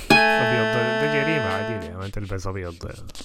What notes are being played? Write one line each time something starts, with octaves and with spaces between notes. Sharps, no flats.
A3 G#5